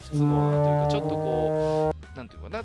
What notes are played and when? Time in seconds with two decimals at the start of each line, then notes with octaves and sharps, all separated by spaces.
0.12 D3
0.97 D#3